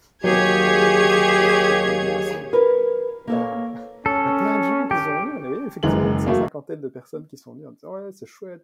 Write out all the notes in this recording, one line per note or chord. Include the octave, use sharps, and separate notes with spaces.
D#2 F#3 G4 G#4 C#5 G#6
A#4 B4
A#3 A4 C#5
C#4 A4
G4 G5
F#1 F#2 E3 G#3 A#4 F#7
F#3 A3 A#3